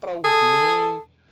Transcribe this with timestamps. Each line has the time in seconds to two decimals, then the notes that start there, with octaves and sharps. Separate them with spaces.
0.25 G#4 A4